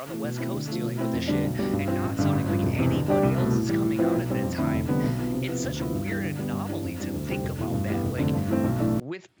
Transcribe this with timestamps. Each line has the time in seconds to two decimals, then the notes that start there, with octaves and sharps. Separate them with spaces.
0.09 E3 A3
0.23 B2
0.38 A3 C4 E4
0.53 D3
0.68 F3 A3
0.83 B2
0.98 A3 C4 E4
1.14 F2
1.28 D3 G3 D4
1.43 B1
1.59 B2 G3 D4
1.73 G2
1.88 F3 C4
2.03 A1
2.18 G2 D3
2.33 A1
2.48 G2 F3
2.63 E1
2.79 E2 C3 E3
2.94 D3
3.08 G3 D4 G4 D5
3.23 C2
3.38 B2 A3
3.53 A2
3.69 E3 G3
3.84 A2
3.99 F3 C4 E4 B4
4.14 B1
4.28 A2 G3 C4
4.43 F2
4.58 D3 A3 C4 E4
4.73 F1
4.88 F2 D3 G3 B3
5.04 B1
5.19 B2 B3 F4
5.33 C3
5.48 F3 B3 E4 B4
5.64 D2
5.79 C3 F3 B3 E4
5.93 G2
6.08 E3 G3
6.24 D3
6.39 G3 B3
6.53 G2
6.69 E3 G3 D4
6.83 F2
6.98 E3 G3 D4
7.14 D2
7.29 C3 G3 C4
7.43 F1
7.59 E2 B2 A3
7.74 G2
7.89 E3 G3 B3
8.03 F1
8.18 F2 D3 A3
8.34 G2
8.48 E3 A3 C4
8.64 B1
8.78 A2 E3 A3 D4